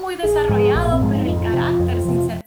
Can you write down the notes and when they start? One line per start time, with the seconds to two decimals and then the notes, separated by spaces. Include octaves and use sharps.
0.23 A#1 G#4
0.49 G#2 F3 G#3
0.75 A#1 A#3
0.92 C4
1.01 G#2 F3 G#3
1.10 D#4
1.27 F2 F4
1.53 C3 F3
1.79 F2
2.05 C3 F3